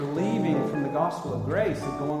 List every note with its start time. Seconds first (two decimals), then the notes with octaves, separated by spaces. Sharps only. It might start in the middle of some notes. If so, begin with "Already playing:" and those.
0.17 C3 F#3 C4 D#4
0.52 E3 F3 A3 D4 G4
0.75 E3 G#5
1.24 G#1 G3
1.58 A1
1.81 D4 F#4 D6